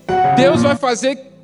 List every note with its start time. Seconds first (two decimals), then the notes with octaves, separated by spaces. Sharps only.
0.09 F#3 F#5
0.24 C#3
0.40 F3
0.54 A#2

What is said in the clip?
Deus vai fazer